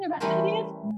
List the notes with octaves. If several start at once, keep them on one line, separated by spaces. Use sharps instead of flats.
E3 G3 A3 C#4 A#4 C5